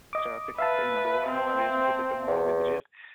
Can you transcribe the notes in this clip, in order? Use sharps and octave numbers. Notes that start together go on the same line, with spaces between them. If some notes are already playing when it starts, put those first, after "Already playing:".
D#5 D6
B4 E5 F5 A5
C4
E2